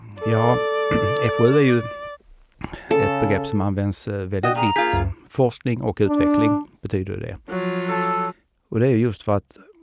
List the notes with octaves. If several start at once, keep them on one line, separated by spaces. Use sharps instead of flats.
A4 D5
C#3 A4
F#4 D5 D#5 G5
A#2 G#4 A#5
A#3 F4 G#4 G6 B6
C#2 F#2
D4
F3 F#3 F4
A4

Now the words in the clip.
Ja, FoU är ju ett begrepp som används eh, väldigt vitt. Forskning och utveckling betyder det. Och det är just för att